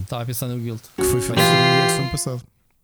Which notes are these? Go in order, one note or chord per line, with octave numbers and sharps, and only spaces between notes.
C#4 F#4
E3 F4 G4 B4 D#5 C7